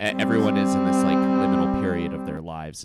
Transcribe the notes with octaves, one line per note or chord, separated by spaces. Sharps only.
G3 C4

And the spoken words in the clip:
Hughes. everyone is in this like liminal period of their lives.